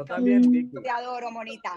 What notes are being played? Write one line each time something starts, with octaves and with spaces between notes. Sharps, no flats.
B3